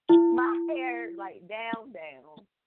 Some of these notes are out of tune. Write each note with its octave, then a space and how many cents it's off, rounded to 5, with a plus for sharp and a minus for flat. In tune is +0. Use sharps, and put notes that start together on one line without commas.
E4 +45